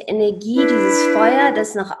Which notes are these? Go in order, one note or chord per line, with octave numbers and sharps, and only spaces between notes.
D4 E4 B4